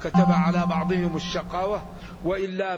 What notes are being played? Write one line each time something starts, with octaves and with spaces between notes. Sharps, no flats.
F3 F#3 F5 G5 C6